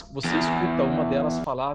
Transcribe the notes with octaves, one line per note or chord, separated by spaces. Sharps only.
E2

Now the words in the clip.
você escuta uma delas falar